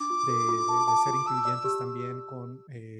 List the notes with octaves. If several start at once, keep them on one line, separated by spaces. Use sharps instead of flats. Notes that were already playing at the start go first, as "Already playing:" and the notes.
Already playing: D4 D6
F4
A4
F4
A5
A5
F4
A5 E6
D5
G4